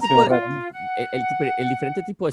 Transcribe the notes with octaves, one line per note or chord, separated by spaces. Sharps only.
A#5
F4
F#5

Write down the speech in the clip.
tipo de, el diferente tipo de